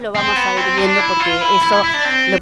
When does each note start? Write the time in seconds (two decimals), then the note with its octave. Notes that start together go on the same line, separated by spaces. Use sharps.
0.15 C4
0.36 B3
0.57 C4
0.78 D4
0.99 E4
1.20 F4
1.42 E4
1.62 E4
1.73 E4
1.83 E4
1.94 D4
2.05 C4